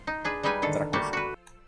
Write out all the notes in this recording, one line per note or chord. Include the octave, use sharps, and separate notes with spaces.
D#4
D4 G#4 B4
G3 G#3 D#4 B4 G#5
D3 D#3 A4
G3 A3 A#3 D4 F#4 G4
F#4 B4